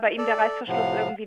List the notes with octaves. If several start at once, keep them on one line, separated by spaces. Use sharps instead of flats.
A4 D5
A2 C3 F3 F5 F#5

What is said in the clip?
bei ihm der Reißverschluss irgendwie,